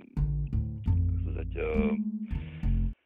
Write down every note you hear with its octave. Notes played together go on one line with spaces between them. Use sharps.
A1 D3
D2 A2
A1 F2
G#3 A3
E2 D#3
F1